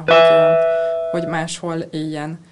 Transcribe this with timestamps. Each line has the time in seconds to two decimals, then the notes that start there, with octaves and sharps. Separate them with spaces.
0.08 B4 E5